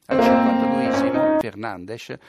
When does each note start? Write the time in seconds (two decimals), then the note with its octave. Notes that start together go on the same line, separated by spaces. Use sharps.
0.11 C4
0.19 A#3
0.25 C4
0.86 C4
0.94 C#4
1.14 D#4